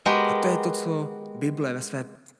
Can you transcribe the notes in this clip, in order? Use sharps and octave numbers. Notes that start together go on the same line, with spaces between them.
G#3 B3 F#4 G4 A#4